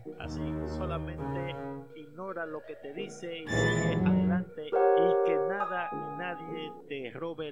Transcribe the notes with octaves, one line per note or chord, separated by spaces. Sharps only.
D#2
C#3
A#1 D#2 E3 G#3 A6
F#2 F#3
G4 A#4 C5 C#5 F#5
G#5 D#6